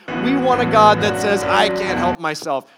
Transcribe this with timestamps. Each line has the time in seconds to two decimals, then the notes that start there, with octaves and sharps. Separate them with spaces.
0.08 A1 A2 E3 B3 F#4
0.53 A1 A2 E3 B3 F#4
0.97 F#1 F#2 F#3 D4 F#4
1.41 F#1 F#2 F#3 D4 F#4
1.86 E2 B2 A3 F#4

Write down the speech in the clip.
We want a God that says, I can't help myself.